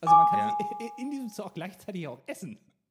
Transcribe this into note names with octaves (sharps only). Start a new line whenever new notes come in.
G#5 D6